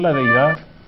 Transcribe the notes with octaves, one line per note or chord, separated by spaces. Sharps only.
D5